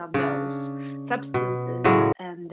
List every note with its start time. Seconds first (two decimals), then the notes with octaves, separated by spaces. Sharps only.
0.14 C#3 D4
1.34 B2
1.84 A2 C#3 F#3 G#3